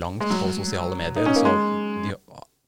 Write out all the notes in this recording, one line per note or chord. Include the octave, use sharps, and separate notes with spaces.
G#3
F#3
D#4
C#4
A#3
G#3